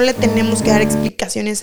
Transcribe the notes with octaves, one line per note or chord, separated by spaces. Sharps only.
G#2 A3
D2